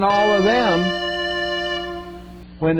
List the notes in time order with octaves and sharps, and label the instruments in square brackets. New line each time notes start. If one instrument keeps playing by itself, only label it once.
[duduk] F4 [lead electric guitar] D5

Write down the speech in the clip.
to all of them. When